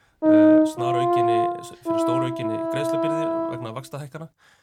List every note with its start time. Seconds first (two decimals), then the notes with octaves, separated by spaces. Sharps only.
0.23 D#4
0.78 F4
1.86 E4
2.42 E4